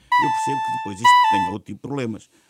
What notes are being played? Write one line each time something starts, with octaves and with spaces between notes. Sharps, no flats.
B5
A5
B5
A5